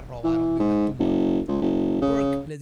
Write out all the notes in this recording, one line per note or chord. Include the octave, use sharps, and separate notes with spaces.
E3
G#2
F#1
C#2
F#1
C#3